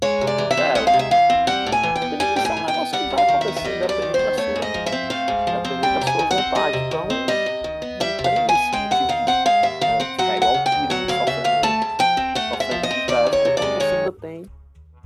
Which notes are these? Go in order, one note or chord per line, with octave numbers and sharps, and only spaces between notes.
G#3 C#5
C3
D5
E3
E5
C4
G#3 F#5
F5
C3
E5
E3 F5
C4
G3 F#5
A2
G#5
E3
G5
B3
G3 G#5
A2 G5
G#5
E3
G5
B3
G3 F#5
F#2
F5
D#3
E5
B3
E5
G3 D#5
F#2
D5
D#3
C5
B3
A3 C#5
G#2
D#5
F3
E5
C4
A3 F5
G#2
F3
C4
G3 G5
C3
G#5
D#3
F#5
C4
G3 D#5
C3
D#3
C4
G3 D#5
C3
D#3
B3
G3 E5
C3
F5
D#3
G#5
B3
G#3 G5
D#2 F#5
D#3 F5
C4 F#5
G#3 F5
D#2 E5
D#3 F5
C4 F#5
F#3 F#5
D2 F#5
C#3
G5
D2
F#3 F#5
D2 F5
C#3 E5
D2 F5
A3 A5
G#2
F3 G5
C4
A3 F#5
G#2
E5
F3
D#5
C4
D#3 D5
E2
C#5
C3
G#3 D5
D#3 C#5